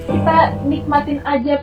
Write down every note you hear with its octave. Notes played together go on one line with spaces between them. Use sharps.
G2 D#3 G#3 C5 D5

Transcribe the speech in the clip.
kita nikmatin aja